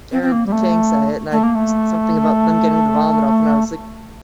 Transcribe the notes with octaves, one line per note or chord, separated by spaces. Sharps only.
C4
C4
A#3
G3
A3
A3
A#3
A3